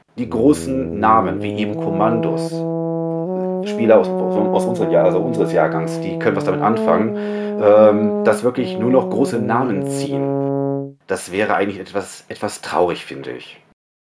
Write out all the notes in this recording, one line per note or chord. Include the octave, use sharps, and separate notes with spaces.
E2
F#2
G#2
E3
E3
F#3
G#3
F#3
E3
D3
A3
G#3
G#3
F#3
B2
C#3
C#3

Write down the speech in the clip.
die großen Namen, wie eben Kommandos, Spieler aus, aus unserem Jahr, also unseres Jahrgangs, die können was damit anfangen, ähm, dass wirklich nur noch große Namen ziehen. das wäre eigentlich etwas, etwas traurig, finde ich.